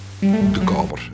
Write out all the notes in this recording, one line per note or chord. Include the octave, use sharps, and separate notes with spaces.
G3
A3
G3
F#3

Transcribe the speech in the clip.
de kamer.